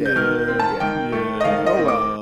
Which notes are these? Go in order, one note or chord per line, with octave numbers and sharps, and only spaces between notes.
G6
D#3 F6
C4
A5
D#3 G5
A3
D#5
D#3 F5
D#5
C4
D6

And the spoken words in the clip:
yeah, Yeah. yeah. Oh, well.